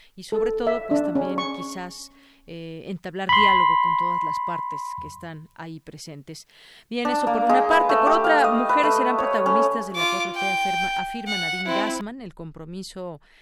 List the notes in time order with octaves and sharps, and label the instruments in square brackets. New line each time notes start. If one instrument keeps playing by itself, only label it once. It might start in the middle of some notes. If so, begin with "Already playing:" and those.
[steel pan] A4
E5
D4
C#4
C#6
[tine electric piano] B5 C6
[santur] D4
A#3
G#3
B4
A3
G4
F5
D#5
B4
A3
C#5
C#4
[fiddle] F4 D6
G5
F#5
C4 E4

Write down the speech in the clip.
y sobre todo pues también quizás eh, entablar diálogo con todas las partes que están ahí presentes. Bien, eso por una parte. Por otra, mujeres serán protagonistas de la 4T, afirma, afirma Nadine Gassman, el compromiso